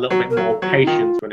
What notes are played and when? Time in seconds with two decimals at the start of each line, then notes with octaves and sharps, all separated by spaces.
0.10 F#3 F#4
0.30 A#4
0.37 F#3
0.49 A4
0.62 F#3
0.68 F#4
0.82 D#4
0.87 D#3 F4